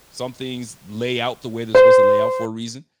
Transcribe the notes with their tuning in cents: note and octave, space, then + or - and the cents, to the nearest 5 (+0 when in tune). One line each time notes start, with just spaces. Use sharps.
C5 -25